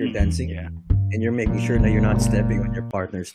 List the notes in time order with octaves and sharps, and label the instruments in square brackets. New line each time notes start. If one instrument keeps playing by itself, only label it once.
[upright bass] E2
G2
[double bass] A#2 [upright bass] F#3
[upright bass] F#1 G#3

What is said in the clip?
you're Mhm, dancing Yeah. and you're making sure that you're not stepping on your partner's